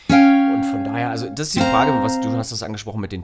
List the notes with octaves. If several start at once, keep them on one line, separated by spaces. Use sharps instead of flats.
C#4 C#5 F5 G5
C4 C5 F5 A#5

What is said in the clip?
und von daher, also das ist die Frage, was du hast das angesprochen mit den